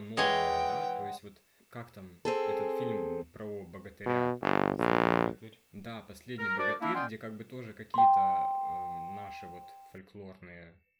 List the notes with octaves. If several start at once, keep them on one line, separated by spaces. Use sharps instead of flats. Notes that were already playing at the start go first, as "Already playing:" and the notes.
E3 G#3 C#5 D#5 F#5 G5
C4 G#4 A4
B2
G1
A#1
A#4
D4 F#4 A#4 C5 D5
A#3 D4 E4
B3 C#4 D5 D#5 G5 C6
G5 C6